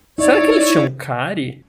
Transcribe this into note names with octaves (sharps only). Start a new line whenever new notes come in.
D#4 E4 C#5 D5